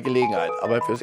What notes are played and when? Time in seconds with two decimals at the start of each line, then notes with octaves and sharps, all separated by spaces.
0.05 C6
0.22 G#5
0.36 B4
0.49 A4
0.65 D#5
0.81 B5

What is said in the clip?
Gelegenheit. Aber fürs